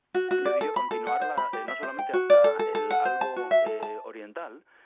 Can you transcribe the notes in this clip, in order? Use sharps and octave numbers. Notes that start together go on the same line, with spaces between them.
F#4
F#4
D5
A4
B5
A4
F#5
C5
B5
G4
E5
C5
G5
F#4
D5
A4
A4
A4
F#5
C5
A5
F#4
E5
A4
A5